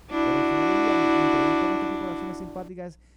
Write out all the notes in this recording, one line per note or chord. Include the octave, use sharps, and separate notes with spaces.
D4 E4 F#4